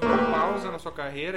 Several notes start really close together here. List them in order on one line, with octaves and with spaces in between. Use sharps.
A#3 A3 B4 G4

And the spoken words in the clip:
uma pausa na sua carreira.